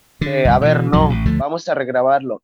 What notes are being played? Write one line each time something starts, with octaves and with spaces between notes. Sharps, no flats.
D3
G1 C2
B2 D#3 E3
B1 F2 D#3 F#3
A1
D2 D3 F3 A3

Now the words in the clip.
de, a ver, no, vamos a regrabarlo.